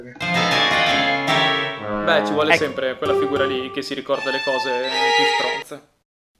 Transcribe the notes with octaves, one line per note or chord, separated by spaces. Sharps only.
F3 C5
B3 D#4 G#4 A4 F5
F#4 G#4 D5 G#5 A5
F4 D#5 F#5 G5
C#3 G#4 A4 F5
E4 G4 A4 A#4 C#5 E5
G#2
C#5
G4
G4
A5
G#4 A#4 B6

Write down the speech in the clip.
me. Beh, ci vuole Ecco. sempre quella figura lì che si ricorda le cose più stronze.